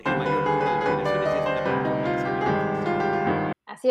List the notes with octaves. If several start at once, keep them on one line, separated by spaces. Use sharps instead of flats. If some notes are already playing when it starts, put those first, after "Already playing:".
D#2 D3 G3 C5
B4
G#4
B4
G#4
G#4
D#2 D3 G3 B4
D5
D#5
C5
D2 C3 G3 B4
D#4
F4
G4
G#4
G#1 G2 D#3 G#3 G4
F4
G4
F4
G#1 G2 D#3